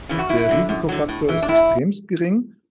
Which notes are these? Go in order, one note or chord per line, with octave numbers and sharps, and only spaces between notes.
C#3 E3
F#4
F#2 E4
D3 F#3
F#2
D3 F#3
A2
E3
D4
A2 E4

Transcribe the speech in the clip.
Ja. Der Risikofaktor ist extremst gering.